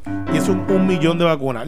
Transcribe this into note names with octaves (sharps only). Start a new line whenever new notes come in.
G2
D3 F#3 C4 E4
G2
D3 F#3 C4 E4
F#3